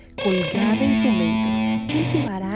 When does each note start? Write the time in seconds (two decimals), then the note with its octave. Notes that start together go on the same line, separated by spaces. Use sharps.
0.19 C5 C#5
0.54 A3 A#3
0.73 A2
1.89 B2 D4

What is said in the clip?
colgada en su mente que él llevará